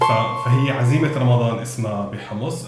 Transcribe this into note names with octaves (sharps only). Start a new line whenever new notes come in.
A5 C6 C#6